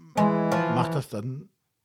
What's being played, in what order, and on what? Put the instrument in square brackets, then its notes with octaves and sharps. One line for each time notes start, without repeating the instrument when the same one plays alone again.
[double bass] E3 [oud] G#3
[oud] F3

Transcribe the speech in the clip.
macht das dann,